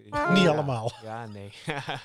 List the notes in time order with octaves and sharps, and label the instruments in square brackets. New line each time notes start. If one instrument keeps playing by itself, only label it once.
[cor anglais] D4
[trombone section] D3 F3 G#3 [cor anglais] F4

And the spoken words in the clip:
Niet ja, allemaal. Ja, nee.